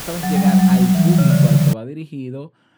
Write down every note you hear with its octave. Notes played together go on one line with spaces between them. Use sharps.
F#3
G3
F#3
F#3
E3
C#3
D3